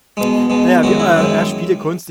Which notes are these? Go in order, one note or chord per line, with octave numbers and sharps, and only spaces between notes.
B2 G#3
B2 G#3
F#2 D#3 G#3 F#4
E4
F#2 D#3 G#3